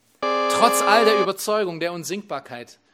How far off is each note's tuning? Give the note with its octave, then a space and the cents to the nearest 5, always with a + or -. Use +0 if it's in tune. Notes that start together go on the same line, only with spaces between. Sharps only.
C4 +0 G#4 +0 D5 +0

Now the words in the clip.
Trotz all der Überzeugung der Unsinkbarkeit,